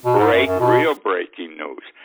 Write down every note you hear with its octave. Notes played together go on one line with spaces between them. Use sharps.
B2
G#2
F#2
F#2
B2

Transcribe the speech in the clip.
Break, real breaking news.